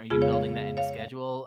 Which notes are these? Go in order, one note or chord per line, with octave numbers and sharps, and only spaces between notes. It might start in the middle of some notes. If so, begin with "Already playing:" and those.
F2 C#3 G#3 B3 F4 G#4
C#5 F5
C#5 F5
C#5 F5